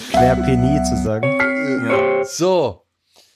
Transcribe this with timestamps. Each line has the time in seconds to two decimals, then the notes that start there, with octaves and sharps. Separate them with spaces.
0.14 C#2 F#3 B3 E5 F#5
1.23 C4 C#5
1.40 F6 B6 C7
1.90 G4 C5 C#5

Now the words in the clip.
Claire Penny zu sagen. Ja. so.